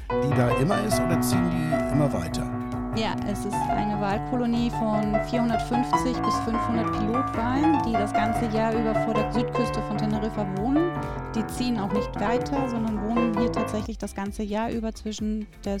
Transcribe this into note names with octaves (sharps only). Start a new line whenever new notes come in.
B2 B4
B1
B1 C5
B2 D5
B2 E5
B1
B1
B2
B2 E5
B1
B1
B2
B2
B1
B1
B2
B2
D2 A5
G#5
D2 F5
G#5
D3
D3
D2
D2
D3 A5
D3 E5
D2 E5
D2 E5
D3 F5
D3 G#5
E3 B5
A1
C6
A1
G#2 C6
E3
D6
A1
A1 D6
G#2
E3
G#5
A1 A5
A1 F5
G#2 F5
D2
D2
D3
D3 E5
D2 C5
D2 B4
D3 C5
D3
D2
D2
D3
D3
D3 D5
F1
F1
E2
D3
F1
B4
F1 C5
E2
B4
D3
F1 C5
F1
E2
E3 C5
G#1 B4
G#1 C5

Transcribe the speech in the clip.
die da immer ist oder ziehen die immer weiter? Ja, es ist eine Wahlkolonie von 450 bis 500 Pilotwahlen, die das ganze Jahr über vor der Südküste von Teneriffa wohnen. Die ziehen auch nicht weiter, sondern wohnen hier tatsächlich das ganze Jahr über zwischen der